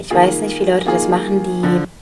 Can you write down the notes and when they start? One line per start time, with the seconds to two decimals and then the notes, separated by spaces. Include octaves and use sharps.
0.10 D#3 A#3 F4 G#4
0.86 D#3 A#3 F4 G#4
1.63 D3 F3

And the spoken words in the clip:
Ich weiß nicht, wie Leute das machen, die